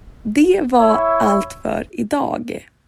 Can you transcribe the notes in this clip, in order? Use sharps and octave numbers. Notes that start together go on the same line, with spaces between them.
E4 C#5 E5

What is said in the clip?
det var allt för idag.